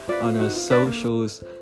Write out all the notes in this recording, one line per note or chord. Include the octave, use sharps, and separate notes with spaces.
F4 B4 D5
F4
D#4 F#4
F4
D4 B4 D5
A#3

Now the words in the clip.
on our socials